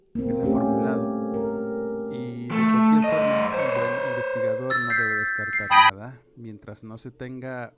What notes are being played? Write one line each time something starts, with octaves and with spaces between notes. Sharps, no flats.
A#3 C4
A3 C#4 G4
A#4
A3
G2 D#5
C5 C#5
E6 A6
G6 B6 C7
C7
G5 A5 B5 D#6 G#6 A#6